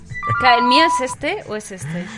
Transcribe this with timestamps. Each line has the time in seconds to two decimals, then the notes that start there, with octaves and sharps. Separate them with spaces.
0.11 B6
0.23 D6
0.35 F6
0.46 B5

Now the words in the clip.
¿El mío es este o es este?